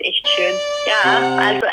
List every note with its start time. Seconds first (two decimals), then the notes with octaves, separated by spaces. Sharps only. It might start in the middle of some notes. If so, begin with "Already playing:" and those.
0.25 D5
1.04 C3 F#5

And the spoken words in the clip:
echt schön. Ja, also